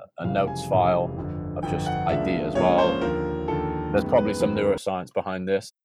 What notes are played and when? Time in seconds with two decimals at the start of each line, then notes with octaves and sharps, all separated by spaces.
0.24 F1 F2 C#3 E3 G3 F5
0.47 G#5
0.70 F1 F2 C#3 E3 G3
1.17 G1 F2 D3
1.63 G1 F2 D3 G5
1.86 F#5
2.09 C#2 C#3 F3 A#3 D4 E5
2.55 C#2 C#3 F3 A#3 D4 C#5
2.78 C5
3.01 D#2 D3 F3 A#4
3.48 D#2 D3 F3 A4
3.94 F#2 D#3 G#3 B3
4.17 B4
4.40 F#2 D#3 G#3 B3 B4
4.55 A#4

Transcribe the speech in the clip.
a notes file of just ideas. Well, there's probably some neuroscience behind this.